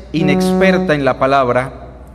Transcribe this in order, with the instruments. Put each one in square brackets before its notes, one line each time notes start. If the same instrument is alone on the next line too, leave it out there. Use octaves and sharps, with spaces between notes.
[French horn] F#3